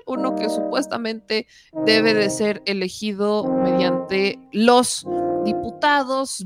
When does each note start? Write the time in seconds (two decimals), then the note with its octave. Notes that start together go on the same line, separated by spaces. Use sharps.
0.11 G3 A#3 D#4
1.75 C3 D#3 C4 D#4
3.38 F2 D#3 C4
5.02 G2 D#3 C4 F4 C5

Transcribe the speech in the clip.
uno que supuestamente debe de ser elegido mediante los diputados,